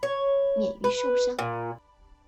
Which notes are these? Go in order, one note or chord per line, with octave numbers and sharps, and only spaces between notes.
C#5
B4
A#2